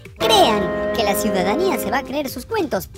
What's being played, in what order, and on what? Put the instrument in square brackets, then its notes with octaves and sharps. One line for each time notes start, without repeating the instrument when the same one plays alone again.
[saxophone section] F2 C4 [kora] E3 A3 F4 [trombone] G#3 [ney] D#5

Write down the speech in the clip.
crean que la ciudadanía se va a creer sus cuentos.